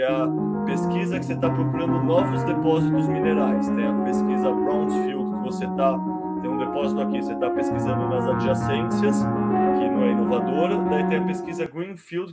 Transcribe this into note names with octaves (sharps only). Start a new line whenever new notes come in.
D#3
F#4
G#3
A#3
F3
A#3
A#3
C3
C3
C3
C3
C3
C3
C3
C3
A#3
D#3
D#3
D#3
C#4
F#4
G#3
C#4
C#4
G#3
C#4
F#4
G#3
F#4
D#4
F#4
G#3
F#4
F#4
G#3
F#3
F#3
F#3
D#4
D#4
F#3
D#4
D#4
G#4
F4
G#3
F4
C#4
F4
F4
C#4
A#2
A#2
F#3
A#3
A#2
A#2
A#2
A#2
G#3
C#4
A#2
G#3
F#4
C#4
C#4
G#3
F4
F#3
F4
F4
F#3
F#3
F4
F#3
F#3
F4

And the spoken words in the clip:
é a pesquisa que você está procurando novos depósitos minerais. Tem a pesquisa Brownsfield, que você está. Tem um depósito aqui, você está pesquisando nas adjacências, que não é inovadora. Daí tem a pesquisa Greenfield,